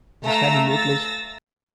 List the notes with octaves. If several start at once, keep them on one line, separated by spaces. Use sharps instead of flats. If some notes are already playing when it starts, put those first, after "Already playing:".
A3 F5 A#5 E6 A#6
E6 A6 A#6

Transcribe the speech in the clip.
so schnell wie möglich